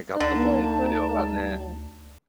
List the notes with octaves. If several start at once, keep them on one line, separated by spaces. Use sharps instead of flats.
D2 D3 D#4 A5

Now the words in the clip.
うんガッとこう熱量がね。